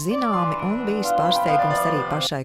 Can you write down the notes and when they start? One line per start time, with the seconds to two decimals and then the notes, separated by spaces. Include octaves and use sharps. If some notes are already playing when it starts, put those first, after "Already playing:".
Already playing: C6
0.11 D5
0.33 E3 C6
0.56 D4
0.80 B3
1.02 F4
1.25 C3 B5
1.36 G5
1.47 B3 F5
1.59 D5
1.70 F3 D5
1.93 C3